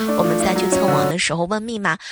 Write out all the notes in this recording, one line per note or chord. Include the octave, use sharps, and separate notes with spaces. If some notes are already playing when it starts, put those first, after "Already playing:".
Already playing: A3
D4
F3
F4
F#3
C#4
D3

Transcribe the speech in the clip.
我们再去蹭网的时候问密码，